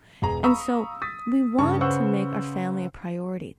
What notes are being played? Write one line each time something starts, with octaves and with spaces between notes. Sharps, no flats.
E1 G#4 A#5
F5 A#5 B5 C#6 D#6 E6
D#6 A6 B6
G2 C#3 A5 C#6
C#3 B4 C5 F#5 C#6 E6